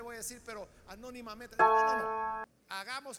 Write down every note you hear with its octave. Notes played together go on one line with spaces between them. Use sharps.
A3 A4 G#5